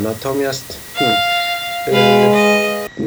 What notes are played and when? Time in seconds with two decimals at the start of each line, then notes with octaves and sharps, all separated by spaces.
0.95 F5
1.92 G#3 B4 F5
2.33 D#5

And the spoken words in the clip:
Natomiast hmm, y,